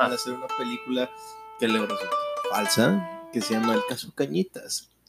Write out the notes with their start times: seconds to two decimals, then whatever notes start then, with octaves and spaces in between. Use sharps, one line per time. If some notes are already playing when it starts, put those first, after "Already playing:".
Already playing: A4
0.49 A4
1.69 A4
1.79 B4
1.90 D5
2.00 B4
2.12 D5
2.37 D5
2.44 B4
2.55 A4
2.65 E4
3.41 D4
3.52 G4
3.63 A4
3.74 B4